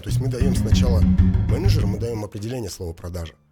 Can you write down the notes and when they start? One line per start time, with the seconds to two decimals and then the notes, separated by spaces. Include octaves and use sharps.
0.09 B2
0.40 F#2
0.56 G#2
0.67 F2
0.72 F#2
0.86 F2
1.02 F#2
1.18 F#2
1.34 G#2
1.49 A2
1.65 G#2
1.81 F#2